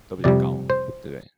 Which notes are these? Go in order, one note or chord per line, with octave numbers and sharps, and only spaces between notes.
F2 C3 G3 D5
C5